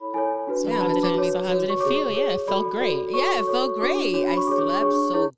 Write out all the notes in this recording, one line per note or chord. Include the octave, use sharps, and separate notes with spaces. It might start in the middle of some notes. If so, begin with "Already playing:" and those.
Already playing: E4 A4 C#5 B5
E4 A4 C#5 G#5
D4 F#4 B4
B5
D4 F#4 B4 A5
D6
F#4 C#5
F#4 C#5
C#6
G#4 C#5 D6
G#4 C#5
F#4 A4 D5 B5
F#4 A4 D5
F#4 A4 C#5 C#6
F#4 A4 C#5
D4 F#4 C#5 D6
D4 F#4 C#5
B5
C#6
D4 G#4 C#5 D6
D6
C#6
D4 G#4 C#5
E4 G#4 C#5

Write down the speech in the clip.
So Damn, how it did took it, me so how did it feel? Yeah, it felt great. Yeah, it felt great. I slept so